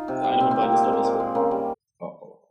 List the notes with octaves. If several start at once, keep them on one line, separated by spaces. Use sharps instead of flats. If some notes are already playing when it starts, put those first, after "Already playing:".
Already playing: D#4 F4
C3
G3
C3 C4
G3 C4
A#3
A#2
G#3 C4
A#3
A#2 C4
G#3
C#3 A#3
G3